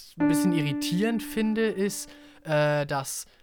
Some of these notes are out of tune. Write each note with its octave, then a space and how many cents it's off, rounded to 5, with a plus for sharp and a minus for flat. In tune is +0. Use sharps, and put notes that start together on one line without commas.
D4 -5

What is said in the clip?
ein bisschen irritierend finde, ist, äh, dass